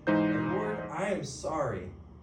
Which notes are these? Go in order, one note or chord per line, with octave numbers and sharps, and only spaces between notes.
G#2 E3 D#4 C5 G6